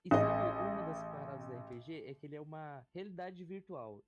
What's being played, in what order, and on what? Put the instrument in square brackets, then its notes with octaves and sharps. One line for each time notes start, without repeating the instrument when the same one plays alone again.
[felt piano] A1 G#4 D#5